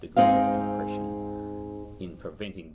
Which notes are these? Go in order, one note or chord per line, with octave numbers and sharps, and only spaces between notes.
G#2 C4 D#5 F5